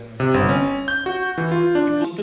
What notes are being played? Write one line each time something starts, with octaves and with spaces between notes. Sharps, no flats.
C3
G1
C#4
G6
F#4
E3
F4
D4